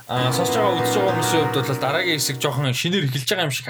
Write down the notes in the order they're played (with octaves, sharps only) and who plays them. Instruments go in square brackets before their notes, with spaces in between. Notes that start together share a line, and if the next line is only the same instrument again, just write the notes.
[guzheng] A#2 C#4 E4
B3
A#2
F#3
A#2 D#4
B3 C#4
A#2 D#4
F#3 F#4 A#4
A#2